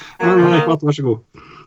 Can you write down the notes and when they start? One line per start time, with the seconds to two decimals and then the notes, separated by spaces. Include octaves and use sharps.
0.20 F#2 F#3 A#3
0.36 F2 F3
0.51 D#3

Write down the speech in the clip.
Men eh, Kvatt, vær så god.